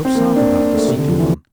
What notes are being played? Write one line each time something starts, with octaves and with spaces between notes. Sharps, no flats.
C4
A#3
C4
D4
C4
A3
C3
D3
F3
E3